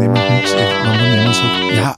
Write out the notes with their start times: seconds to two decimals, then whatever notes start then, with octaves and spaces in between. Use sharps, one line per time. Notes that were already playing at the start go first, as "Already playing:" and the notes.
Already playing: G2
0.16 D4
0.43 G2 F#4
0.57 F#4
0.71 E4
0.84 D4
0.94 F#4
0.98 F#2 E4
1.26 E4
1.54 F#4
1.62 E4
1.69 D4